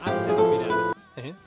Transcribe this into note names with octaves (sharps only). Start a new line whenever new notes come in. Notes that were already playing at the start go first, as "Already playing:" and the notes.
A2 F3 G#3 G4
G#4
A4
B4